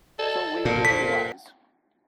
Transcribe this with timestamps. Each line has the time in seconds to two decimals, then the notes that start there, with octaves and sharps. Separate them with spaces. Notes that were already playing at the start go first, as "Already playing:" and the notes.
0.19 A4 D5 D#5
0.65 A#2 A#3 A5 G6
0.85 A4 C5 B6